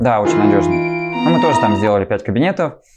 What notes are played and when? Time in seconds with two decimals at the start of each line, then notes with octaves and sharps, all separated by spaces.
0.25 E3 D#4 F4
0.70 D7
1.15 B3 A#5
1.46 E4 D#6